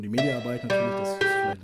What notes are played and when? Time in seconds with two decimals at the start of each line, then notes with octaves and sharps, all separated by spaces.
0.18 E5
0.70 G3
1.21 G4